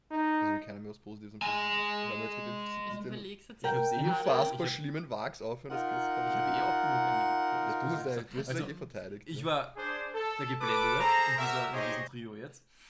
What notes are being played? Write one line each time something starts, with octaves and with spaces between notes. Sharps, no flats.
D#4
G#3 G#5
A#4 G5
D#4 F4 A#4 F#5
D4 G#4 C5
A4
A4 B4 D6
G#4 A4 C5 A#5
F#4 G4 A#4 E5
D#4 G4 G#4 C5 C#5 D#5